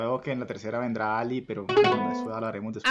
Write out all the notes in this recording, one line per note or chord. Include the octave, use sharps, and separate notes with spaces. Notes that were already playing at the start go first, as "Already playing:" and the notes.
F#4
G#4
F#4
B3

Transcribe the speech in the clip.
veo que en la tercera vendrá Ali, pero, pero bueno, después hablaremos después.